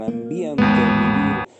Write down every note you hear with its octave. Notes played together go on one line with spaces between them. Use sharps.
A#3
A1 D#2 G#2 G#3 B3